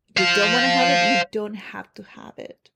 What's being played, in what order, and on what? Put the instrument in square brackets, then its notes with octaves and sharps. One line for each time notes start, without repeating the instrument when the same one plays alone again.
[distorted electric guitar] C5 F5